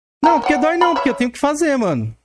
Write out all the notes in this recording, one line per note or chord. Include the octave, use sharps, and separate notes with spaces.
D#3 A#5
C#5 F#5
B5
C#5 E5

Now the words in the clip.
Não, porque dói não, porque eu tenho que fazer, mano.